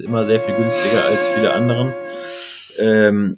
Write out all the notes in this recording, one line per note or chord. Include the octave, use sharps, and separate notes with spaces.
F4 C#5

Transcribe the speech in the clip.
immer sehr viel günstiger als viele anderen. Ähm,